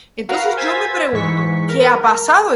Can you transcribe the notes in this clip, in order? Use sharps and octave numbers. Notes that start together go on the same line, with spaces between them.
F#4 A#4 B4 F5 F#5 A#5
C5 G#5 E6 G#6 A6 B6
G#2 E3 C#6 B6
A#4